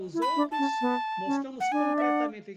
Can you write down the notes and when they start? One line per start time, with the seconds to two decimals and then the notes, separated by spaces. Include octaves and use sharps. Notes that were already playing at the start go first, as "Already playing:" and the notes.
0.14 E4
0.22 B5
0.36 D4
0.51 A5
0.59 C#4
0.81 B3
1.27 C#4
1.60 F#5
1.72 D4 G#5
1.97 E5
2.02 F#5